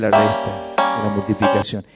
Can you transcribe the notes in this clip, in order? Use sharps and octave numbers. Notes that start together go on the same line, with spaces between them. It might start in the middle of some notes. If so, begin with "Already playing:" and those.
G3 A#3 C#4 E5
G3 A#3 C#4
G3 C#4 C5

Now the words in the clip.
la resta, de la multiplicación.